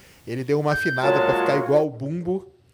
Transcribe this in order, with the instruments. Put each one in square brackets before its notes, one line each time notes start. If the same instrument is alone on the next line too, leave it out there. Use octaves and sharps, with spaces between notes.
[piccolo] G6
[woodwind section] A#2 F#3 G#3 [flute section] F4 F#4 C#5 [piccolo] A5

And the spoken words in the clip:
Ele deu uma afinada pra ficar igual o bumbo